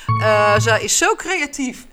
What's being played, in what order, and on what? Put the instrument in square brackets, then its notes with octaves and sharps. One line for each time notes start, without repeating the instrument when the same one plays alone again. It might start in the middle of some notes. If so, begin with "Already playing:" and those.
[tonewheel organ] A2 C#6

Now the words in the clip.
Uh, zij is zo creatief.